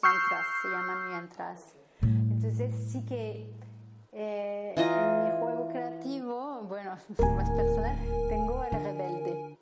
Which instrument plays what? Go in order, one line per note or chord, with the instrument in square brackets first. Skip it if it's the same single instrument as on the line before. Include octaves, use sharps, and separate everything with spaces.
[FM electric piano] C#6 E6 F6 G6 C7
[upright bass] A2 G3
[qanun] E3 F4 D#5 A#5
[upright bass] D1 D#2 [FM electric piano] A#4 G#5
[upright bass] D3